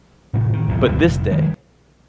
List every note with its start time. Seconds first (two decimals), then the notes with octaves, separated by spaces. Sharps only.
0.34 A2 C3 E3 A3
0.53 D#3
0.68 D1 B1 G2 A#2
0.88 D2 G2 A#2 D#3
1.04 F1
1.31 D#3 F3 G3 G#3